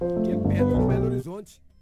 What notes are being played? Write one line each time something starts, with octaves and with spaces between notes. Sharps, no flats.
F3 C5
A3
G2
G1
B3 B4
B4
B1 A4
B2 G4